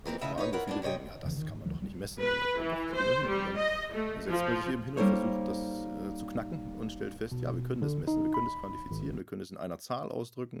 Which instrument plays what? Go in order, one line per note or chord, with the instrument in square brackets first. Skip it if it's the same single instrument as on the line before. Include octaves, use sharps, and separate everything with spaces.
[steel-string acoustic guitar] E3 A#3 C4 D#4
A2 C#3 F4 D#5 E5
D#4 B4 C#5
E4 F4 A#4 C#5 F#5
A2 D3 F#3 D4
F#2 C3 C#5 D#5 G5
[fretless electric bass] F1 E2 C#3 E3
D2 D#3
G#2
C#2 C#3 E3 F#3
B1 G3
[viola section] B4
E3
C5
G3
D#5
A3
F3
[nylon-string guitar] G3 A#3 D#4 A4 C5 C#5
[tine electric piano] B2
D3
D#4
B5
G#1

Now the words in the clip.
Also Fragen, wo viele denken, ja, das kann man doch nicht messen. Und dann ich immer, doch, das kriegen wir hin. Und dann setzt man sich eben hin und versucht, das äh, zu knacken und stellt fest, ja, wir können das messen, wir können das quantifizieren, wir können es in einer Zahl ausdrücken